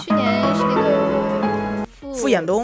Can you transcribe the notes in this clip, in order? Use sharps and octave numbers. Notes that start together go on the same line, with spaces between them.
G#2 D#5 D#6
E5 E6
E3 C#5 C#6
B4 B5
C#4 A4 A5
G#3
G#2 G#4 G#5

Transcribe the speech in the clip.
去年是那个傅傅衍东。